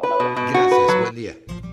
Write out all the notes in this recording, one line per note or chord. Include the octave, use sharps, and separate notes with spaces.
B4
B2
B2
F#4
B4
F#3